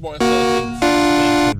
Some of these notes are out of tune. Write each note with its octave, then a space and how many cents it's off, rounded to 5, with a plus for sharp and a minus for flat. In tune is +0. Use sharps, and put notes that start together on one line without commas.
A#3 +15 F#4 +0
D4 +0 F4 +0 F#5 +0